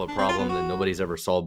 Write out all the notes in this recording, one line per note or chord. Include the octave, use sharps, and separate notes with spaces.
D4
C4
F4
B3
F#4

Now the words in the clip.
a problem that nobody's ever solved